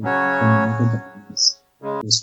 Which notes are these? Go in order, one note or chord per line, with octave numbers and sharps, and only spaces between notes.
C#3 F#3 C#4 F#4 C#5
C#3 G#3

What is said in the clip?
digo, como es, es